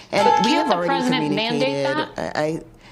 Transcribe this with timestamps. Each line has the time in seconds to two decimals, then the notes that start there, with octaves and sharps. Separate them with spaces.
0.18 G#4 A4 F#5 A5